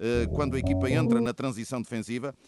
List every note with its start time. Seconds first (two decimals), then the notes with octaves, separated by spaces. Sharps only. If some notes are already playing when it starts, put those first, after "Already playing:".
0.15 D#1
0.31 E1
0.64 F#2
0.90 B2
1.06 A#3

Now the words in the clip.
quando a equipa entra na transição defensiva.